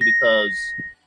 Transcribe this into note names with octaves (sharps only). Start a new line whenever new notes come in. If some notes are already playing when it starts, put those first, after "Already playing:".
A#6